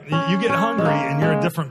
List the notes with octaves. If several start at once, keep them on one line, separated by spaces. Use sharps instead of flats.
C#4
C#4
G#3
A#3
G#3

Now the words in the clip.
You get hungry and you're a different